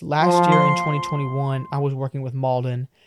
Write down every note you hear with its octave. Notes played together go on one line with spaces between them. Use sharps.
F3 C6
C6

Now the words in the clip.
Last year in 2021, I was working with Mauldin